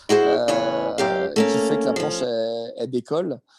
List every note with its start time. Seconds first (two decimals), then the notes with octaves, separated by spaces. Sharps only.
0.09 E4 F#4 G#4 C5
0.48 E2 C#3 B4 C#5 G#5
0.98 F#2 G4 F5
1.36 A3 A#3 C#4
1.96 F3 C#4